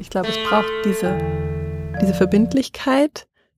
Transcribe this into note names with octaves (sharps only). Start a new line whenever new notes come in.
A3
C6 D#6 F6
E2 D3 E3
F3 D5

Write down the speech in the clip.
Ich glaube, es braucht diese, diese Verbindlichkeit,